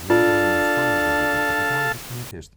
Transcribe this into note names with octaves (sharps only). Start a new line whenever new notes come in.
D4 F4 A4 F5 A5